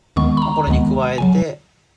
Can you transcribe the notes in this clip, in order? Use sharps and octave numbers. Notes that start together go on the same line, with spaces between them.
D#2 D#3 G#3 B3 C#6
B5
A#5
D#2 D#3 G#3 B3
C#3 F#3 G#5